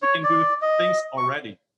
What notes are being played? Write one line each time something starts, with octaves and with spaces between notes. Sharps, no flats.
C#5
D5
D#5
C#6